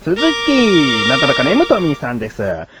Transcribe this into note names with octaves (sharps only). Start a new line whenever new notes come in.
A#4 D6